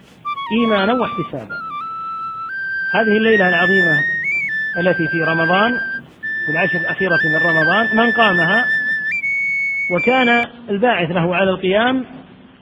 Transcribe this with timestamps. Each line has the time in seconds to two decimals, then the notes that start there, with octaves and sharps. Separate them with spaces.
0.25 D6
0.36 C#6
0.46 A#5
0.57 C#6
0.78 F6
0.89 E6
1.00 D6
1.50 F6
1.60 E6
1.70 D6
1.81 E6
2.49 G6
3.24 A6
3.32 A#6
3.41 A6
3.99 A#6
4.24 C#7
4.32 D7
4.40 C#7
4.48 A6
4.73 G6
6.23 A6
6.97 A6
7.09 G6
7.20 A6
7.61 G6
7.72 A6
9.11 D7
9.22 C#7
9.97 D7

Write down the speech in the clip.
إيمانا واحتسابا. هذه الليلة العظيمة التي في رمضان في العشر الأخيرة من رمضان من قامها؟ وكان الباعث له على القيام